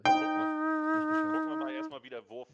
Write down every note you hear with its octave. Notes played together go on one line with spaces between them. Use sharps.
D#4 G5